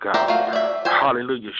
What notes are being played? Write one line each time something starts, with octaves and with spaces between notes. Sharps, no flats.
G4 A#4 C5 D5 E5
A3 F#4 F5
D5 E5
C5 G5 G#5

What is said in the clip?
God. Hallelujah.